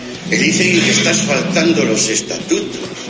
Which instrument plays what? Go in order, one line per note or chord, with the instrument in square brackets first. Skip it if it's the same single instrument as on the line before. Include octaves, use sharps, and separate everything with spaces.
[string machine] C3 E3 F#3 G#3 A3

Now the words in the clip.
el Izegui que estás faltando los estatutos,